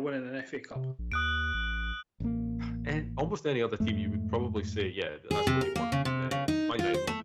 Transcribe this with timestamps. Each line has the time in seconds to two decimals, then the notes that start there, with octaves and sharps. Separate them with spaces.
0.75 C3
0.99 A#1
1.12 D#2 D#6 F#6 D7
1.54 A1
2.20 A1 A#3
3.80 F2 G#2 A3
5.31 G#4
5.47 C3
5.61 A#4
5.76 A#3
5.92 C#3
6.05 C3
6.31 C#3
6.48 D#4
6.79 F4
6.94 C5
7.07 A3